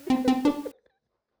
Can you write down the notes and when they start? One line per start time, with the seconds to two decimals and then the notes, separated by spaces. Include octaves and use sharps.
0.10 C4
0.28 C4
0.45 D4